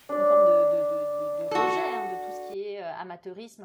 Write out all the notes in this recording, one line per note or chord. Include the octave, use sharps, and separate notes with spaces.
D4 D5
F#4 A4